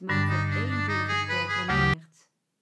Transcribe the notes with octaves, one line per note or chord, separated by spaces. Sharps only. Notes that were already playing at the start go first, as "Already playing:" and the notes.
G2 D3 G3 D4
D#4
D4
D4
D#4
G#4
B4
G#4
D2 C#3 F#3 A3 G4